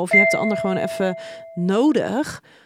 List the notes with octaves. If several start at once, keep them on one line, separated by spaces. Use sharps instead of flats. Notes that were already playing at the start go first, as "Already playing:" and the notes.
E5 C7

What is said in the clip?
Of je hebt de ander gewoon even nodig.